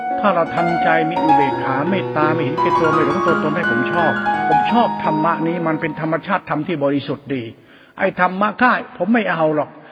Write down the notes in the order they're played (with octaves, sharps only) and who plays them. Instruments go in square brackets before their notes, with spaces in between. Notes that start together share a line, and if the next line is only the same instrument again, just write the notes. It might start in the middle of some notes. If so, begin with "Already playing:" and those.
Already playing: [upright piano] A#3 F#5
C#4
A#3 F#5
F5
F#5
C#4
C#4 A#5
G#5
A#5
B2
B2
B2
A#2 B5
B5
C#6
F6
A#2 D#6
C#6
G#3 F6
A#2 F#6
F#6
G#3 G#6
F6
G#5
D#3 F#5
G#5
G#3 A#5
G#3 A#5
B3